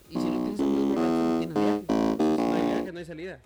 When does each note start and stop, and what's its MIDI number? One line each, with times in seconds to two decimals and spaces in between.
0.15 0.49 35
0.59 0.91 37
0.96 1.45 40
1.55 1.75 44
1.88 2.11 33
2.19 2.34 39
2.38 2.82 34